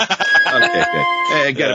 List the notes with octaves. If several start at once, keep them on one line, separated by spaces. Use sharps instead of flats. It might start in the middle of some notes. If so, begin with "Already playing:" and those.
G#6
F4
C6